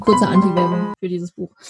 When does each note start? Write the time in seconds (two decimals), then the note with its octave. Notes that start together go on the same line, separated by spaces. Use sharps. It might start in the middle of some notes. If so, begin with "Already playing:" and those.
0.07 C6
0.12 B2 B5
0.27 G3
0.35 C6
0.42 G3
0.57 F3 B5
0.72 G#3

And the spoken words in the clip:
Kurze Anti-Werbung für dieses Buch.